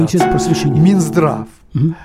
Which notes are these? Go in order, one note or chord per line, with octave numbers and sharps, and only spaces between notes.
D2 A2 F4 F#4 F#5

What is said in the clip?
Министерство просвещения. Минздрав, угу.